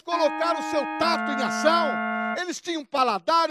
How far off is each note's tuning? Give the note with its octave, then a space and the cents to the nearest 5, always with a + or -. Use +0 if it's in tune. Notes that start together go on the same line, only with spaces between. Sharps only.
D#4 +0 G#5 +0
A3 -10 F5 +20